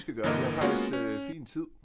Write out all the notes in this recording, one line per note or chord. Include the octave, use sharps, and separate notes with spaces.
G1 D3 E3 A#3 A#4 D#5
G#3 A#3 B3 C#4 F4 F#4
C#4